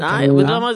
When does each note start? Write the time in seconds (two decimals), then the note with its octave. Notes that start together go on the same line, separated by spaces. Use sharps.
0.17 C#3